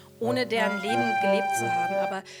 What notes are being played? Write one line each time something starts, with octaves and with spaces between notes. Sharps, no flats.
A#2
G3 F5
A#2 G5
G3
A#2
G3